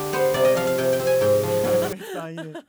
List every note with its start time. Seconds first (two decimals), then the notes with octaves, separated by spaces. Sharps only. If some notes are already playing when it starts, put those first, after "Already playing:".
Already playing: D3 G4
0.13 B3 C5
0.34 C3 D5
0.45 D#5
0.56 F3 F5
0.67 F5
0.78 C3 G5
0.93 G5
1.00 C4
1.07 G#5
1.21 G#2 G5
1.43 F3
1.65 G#2